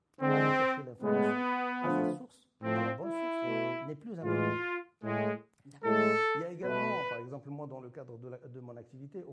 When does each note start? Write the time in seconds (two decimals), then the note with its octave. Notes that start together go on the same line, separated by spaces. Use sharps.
0.21 D3 G#3 C4
1.01 A2 G#3 B3
1.81 D3 F3 A3
2.62 A2 F3 A3 C4
3.02 E4
3.43 B2 A3
4.23 A2 E3 G#3 F4
5.04 A2 G#3
5.83 A2 G#3 A4
6.64 B2 A3 B4